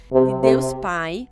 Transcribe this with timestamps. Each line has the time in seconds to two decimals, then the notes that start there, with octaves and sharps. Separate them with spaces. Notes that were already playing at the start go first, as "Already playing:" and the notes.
0.12 C3
0.43 C3